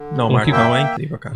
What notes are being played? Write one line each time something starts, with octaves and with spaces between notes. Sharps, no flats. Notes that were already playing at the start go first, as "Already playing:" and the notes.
Already playing: D3
F#3
F#2
A#3 E5 G5
A#3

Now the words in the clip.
Não, o Falou que- Marcão é incrível, cara.